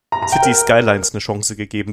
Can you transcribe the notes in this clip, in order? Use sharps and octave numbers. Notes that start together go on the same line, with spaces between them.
A#5
A#5
G5
A#4